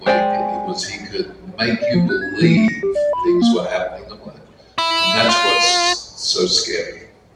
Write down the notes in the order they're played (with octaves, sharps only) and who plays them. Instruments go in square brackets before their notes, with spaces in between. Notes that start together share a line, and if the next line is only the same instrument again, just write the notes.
[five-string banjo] G#3 C5 D5 G5 G#5
[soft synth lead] D5
F3
F#6
G#6
E3
A3
A#6
G4
D5
B5
F4
A#3
[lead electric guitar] E4
F4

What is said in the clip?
What he did, he was he could make you believe things were happening. And that's what's so scary.